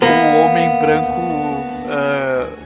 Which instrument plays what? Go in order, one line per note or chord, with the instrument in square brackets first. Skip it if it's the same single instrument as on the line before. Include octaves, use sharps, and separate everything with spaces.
[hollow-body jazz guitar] A#3 B3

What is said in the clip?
o homem branco. ah,